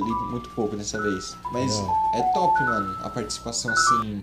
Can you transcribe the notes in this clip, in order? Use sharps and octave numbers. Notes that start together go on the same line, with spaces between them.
B5
D6
F#6
E6
B5
A5
A5
F#5
A5
A5
F#6
E6
E6
F#6
E6
D6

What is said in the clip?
li muito pouco dessa vez. Mas Legal. é top, mano, a participação, assim,